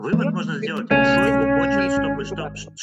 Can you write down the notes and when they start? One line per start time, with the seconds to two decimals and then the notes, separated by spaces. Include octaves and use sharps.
0.12 E3 G#3 A#3
0.91 B1 C#3 A3 C#4
1.97 G#1